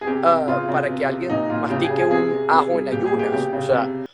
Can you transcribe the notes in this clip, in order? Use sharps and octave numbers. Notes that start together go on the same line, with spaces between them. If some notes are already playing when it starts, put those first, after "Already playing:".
G#4
C3 G4
C3
C#3 F4
C#3
C3
C3
A#2 D#4
A#2 F4
C#3 G4
G#4
C#3
G#4
C3 G#4
C3
C3
G3
A#2 G4
G#4
A#2
G4
C#3 G4
C#3
C3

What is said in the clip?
uh, para que alguien mastique un ajo en ayunas. O sea,